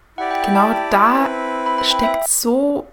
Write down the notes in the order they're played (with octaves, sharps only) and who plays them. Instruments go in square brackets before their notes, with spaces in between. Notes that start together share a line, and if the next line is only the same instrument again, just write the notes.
[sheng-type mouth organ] E4 G4 D5 [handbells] F#5
[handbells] G5
G5
A5
[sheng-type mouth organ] C4 E4 B4
[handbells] B5
B5
G5
E5